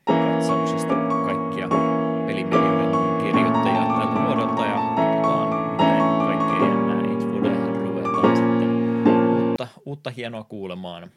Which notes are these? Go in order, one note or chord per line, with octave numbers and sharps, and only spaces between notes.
E3 A#3 C#4 A#5
C#6
E3 A#3 C#4 D6
C#6
C#6
E3 A#3 C#4 C#6
E3 A#3 C#4 D6
C#6
A#2 A3 C#4 C#6
A#5
G5
A5
D6
C#6
A#2 A3 C#4 D6
C#6
C#6
A#5
A5
E3 A3 C#4 A#5
C#6
D6
E3 A3 C#4 A#5
C#6
D6
C#6
D6
A#2 G3 A#3 C#4 C#6
A#2 G3 A#3 C#4
D6
C#6
A#2 F3 A#3 C#4 A#5
A#2 F3 A#3 C#4 A5